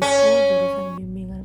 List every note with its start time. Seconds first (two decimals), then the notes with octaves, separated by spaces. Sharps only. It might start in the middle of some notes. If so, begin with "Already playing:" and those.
0.02 C#4